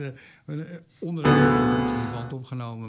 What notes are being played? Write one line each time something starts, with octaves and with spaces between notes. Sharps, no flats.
D1 D3 B3